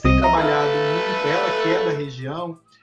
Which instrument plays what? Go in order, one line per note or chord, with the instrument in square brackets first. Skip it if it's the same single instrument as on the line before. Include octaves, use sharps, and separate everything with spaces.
[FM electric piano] C2 C4 D#6 [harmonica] D#5
[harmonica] D#5 [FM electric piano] E5 A#5
[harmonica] A3 A4 B4 [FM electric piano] E5 F5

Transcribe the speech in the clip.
têm trabalhado muito, ela que é da região,